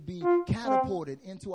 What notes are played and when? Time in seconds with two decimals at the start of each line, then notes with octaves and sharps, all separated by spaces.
0.23 F4
0.66 C4